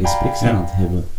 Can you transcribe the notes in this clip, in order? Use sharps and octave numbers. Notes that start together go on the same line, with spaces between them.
D5 F5 G5 G#5 A#5 B5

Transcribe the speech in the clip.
gesprek zijn Ja. aan het hebben.